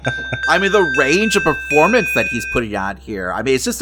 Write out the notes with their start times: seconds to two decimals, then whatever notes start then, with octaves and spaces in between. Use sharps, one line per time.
0.05 G6
0.43 G6
0.94 E7
1.71 D#7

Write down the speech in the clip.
I mean, the range of performance that he's putting on here, I mean, it's just